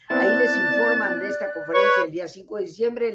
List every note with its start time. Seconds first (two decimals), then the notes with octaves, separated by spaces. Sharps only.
0.10 B3 C4 E4 D5 A5 F#6
1.74 B4 C#5 C#6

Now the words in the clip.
Ahí les informan de esta conferencia el día 5 de diciembre.